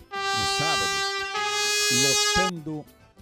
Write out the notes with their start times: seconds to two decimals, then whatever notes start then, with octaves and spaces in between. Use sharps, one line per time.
0.14 G4
1.36 G#4